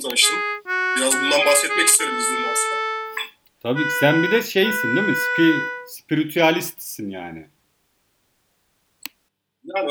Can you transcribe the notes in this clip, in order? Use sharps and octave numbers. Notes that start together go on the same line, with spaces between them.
G#4
F#4
F#4
G#4
G#4
A4
B4
B4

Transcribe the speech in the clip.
tanıştım? Biraz bundan bahsetmek isterim iznin varsa. Tabii sen bir de şeysin değil mi? Spi, spiritüalistsin yani. Yani